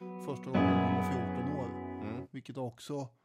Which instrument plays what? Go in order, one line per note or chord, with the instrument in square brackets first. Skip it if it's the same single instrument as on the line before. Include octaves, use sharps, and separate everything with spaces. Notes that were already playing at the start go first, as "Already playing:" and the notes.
Already playing: [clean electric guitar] F#3 B3
[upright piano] F#2 [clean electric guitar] F#3 B3 E4 G#4